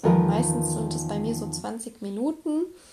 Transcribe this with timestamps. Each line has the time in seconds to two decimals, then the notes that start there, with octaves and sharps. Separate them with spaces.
0.03 E2 D#3 F3 F4 A#4 B4